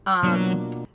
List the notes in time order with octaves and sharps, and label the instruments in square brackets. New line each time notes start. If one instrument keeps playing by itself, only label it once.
[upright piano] B2 A#3 D4 F4 [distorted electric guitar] F#3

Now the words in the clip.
um,